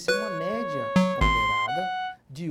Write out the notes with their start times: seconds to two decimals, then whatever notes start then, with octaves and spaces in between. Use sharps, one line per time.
0.08 B4 C#5 F#6
0.96 F#3
1.21 G#1 C6
1.68 F#5